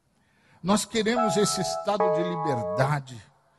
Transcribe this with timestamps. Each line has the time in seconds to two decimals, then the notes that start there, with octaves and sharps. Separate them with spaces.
1.16 E5 F#5 G#5 E6
2.00 A4 D#5 G#5 B5 C#6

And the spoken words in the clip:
Nós queremos esse estado de liberdade,